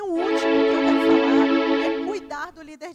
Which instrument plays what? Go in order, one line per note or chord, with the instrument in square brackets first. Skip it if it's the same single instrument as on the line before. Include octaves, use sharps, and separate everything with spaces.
[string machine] C#4 E4 A4